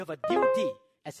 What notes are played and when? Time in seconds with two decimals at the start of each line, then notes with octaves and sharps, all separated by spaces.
0.24 D#5
0.30 F4
0.36 G#4
0.43 C5